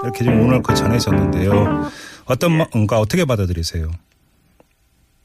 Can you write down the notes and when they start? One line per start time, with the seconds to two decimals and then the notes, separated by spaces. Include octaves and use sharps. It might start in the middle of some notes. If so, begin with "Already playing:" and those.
Already playing: G4
0.27 D#2 D3 F3 A3
0.69 D2 C3 G3 A4
1.10 D2 C3 G3
1.51 D#2 D3 G3 A#3
1.66 D#4
1.71 D4